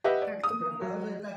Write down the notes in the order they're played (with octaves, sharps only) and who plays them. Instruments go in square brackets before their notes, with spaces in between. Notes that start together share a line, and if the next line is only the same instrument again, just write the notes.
[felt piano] G4 B4 D#5 E5 F#5
D5
D#6
F#3